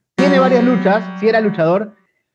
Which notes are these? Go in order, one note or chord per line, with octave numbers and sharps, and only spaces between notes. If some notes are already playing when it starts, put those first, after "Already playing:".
F#3 G3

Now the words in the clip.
Tiene varias luchas, sí era luchador,